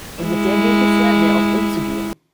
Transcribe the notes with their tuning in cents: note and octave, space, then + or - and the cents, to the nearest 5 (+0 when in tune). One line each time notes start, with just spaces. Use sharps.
G#3 -10 E4 +0